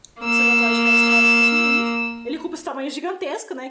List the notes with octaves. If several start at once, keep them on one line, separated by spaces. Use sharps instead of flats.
A#3 E6